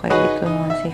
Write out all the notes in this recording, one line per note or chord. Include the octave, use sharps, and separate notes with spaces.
D#4 F#4 G#4 B4 C#5 D#5
D#4
E5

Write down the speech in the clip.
kayak gitu masih